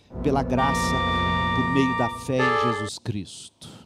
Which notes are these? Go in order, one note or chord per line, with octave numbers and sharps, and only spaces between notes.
F1 A#1 B3
A#5 D6
G#4 A4 D5